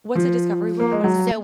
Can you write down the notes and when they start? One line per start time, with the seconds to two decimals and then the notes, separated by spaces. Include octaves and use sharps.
0.15 F3
0.80 A#3
0.91 G#3
1.04 F#3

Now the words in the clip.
What's a discovery rule? What does that So, mean?